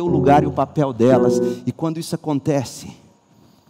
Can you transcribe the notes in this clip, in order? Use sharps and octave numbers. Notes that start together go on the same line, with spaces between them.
F2 C#3 F#3
A#2 F#3 B3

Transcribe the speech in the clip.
o lugar e o papel delas, e quando isso acontece,